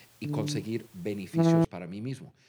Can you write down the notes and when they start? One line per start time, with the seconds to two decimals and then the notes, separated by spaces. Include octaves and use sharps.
0.24 D3
1.34 E3